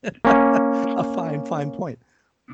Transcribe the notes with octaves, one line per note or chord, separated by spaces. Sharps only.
A#3 C#4